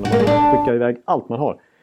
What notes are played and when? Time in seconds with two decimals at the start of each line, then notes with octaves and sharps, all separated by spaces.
0.05 F#4
0.12 A#3
0.20 G#3
0.27 D4